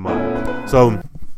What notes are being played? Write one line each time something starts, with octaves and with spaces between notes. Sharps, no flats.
A#2 A3 B3 C#4 E4
B4
B4
G#2
F3